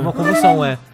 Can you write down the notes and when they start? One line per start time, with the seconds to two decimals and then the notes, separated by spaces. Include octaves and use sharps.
0.23 D5
0.32 E5
0.41 F#5